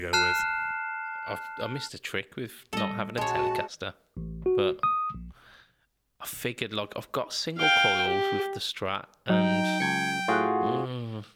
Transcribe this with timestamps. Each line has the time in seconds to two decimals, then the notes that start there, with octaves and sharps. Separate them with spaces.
0.13 A5 F6 F#6 C7 E7
2.73 G3 A4 D#5
3.18 A#1 G#3 F#4 C#5 A5
4.17 A1
4.46 F#4
4.83 D#6
5.14 A#1
7.59 F5 G5
8.08 G4
9.29 F#3 D#4 G5
9.80 C#2 G#6 C#7
10.28 A2 F4 F#4 G#4 F#5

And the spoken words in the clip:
go with. I've, I missed a trick with not having a Telecaster, but I figured like I've got single coils with the Strat, and mm,